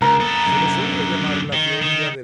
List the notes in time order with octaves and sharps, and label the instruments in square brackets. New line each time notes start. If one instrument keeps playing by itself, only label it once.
[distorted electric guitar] C#2 [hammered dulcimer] A#4
[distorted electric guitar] B3 A4
F#2 D3
D#3
D#3